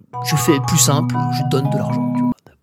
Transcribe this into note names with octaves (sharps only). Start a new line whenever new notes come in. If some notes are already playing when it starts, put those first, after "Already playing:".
B2 F#5 B5
G#5 C#6
B2
B5 D#6
B2 G#5 C#6
B3
D#3 F#5 B5
D#3
G#3 D#5 G#5
B3
B3